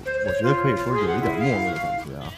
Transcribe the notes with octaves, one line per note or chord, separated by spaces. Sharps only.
C5
C#5
F4
G#4
F#5
E4
F5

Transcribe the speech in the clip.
我觉得可以说是有一点没落的感觉啊。